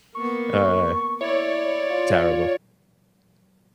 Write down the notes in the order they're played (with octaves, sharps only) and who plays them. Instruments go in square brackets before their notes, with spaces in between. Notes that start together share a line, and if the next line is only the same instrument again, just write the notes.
[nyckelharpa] A#3 B3 [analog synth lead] C#6
[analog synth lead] E4 [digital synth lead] C#5 [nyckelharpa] D5
[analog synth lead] F4